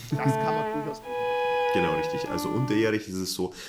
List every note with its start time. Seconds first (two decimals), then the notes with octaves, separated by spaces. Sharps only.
0.15 A3
1.07 B4 G#5
2.29 D4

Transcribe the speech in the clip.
das kann man durchaus gegenrechnen. Genau, richtig. Also unterjährig ist es so,